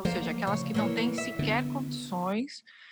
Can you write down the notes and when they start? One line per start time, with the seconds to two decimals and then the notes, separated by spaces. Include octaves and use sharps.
0.05 F3 A#3 C5 F5
0.47 D2 C#3 C#5
0.74 E3 A#3 C#5
1.18 E5
1.39 D3 B3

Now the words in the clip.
Ou seja, aquelas que não têm sequer condições